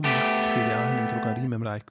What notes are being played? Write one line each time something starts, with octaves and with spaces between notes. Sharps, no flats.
A3 B3 G4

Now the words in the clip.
Mastfilialen im Drogeriebereich,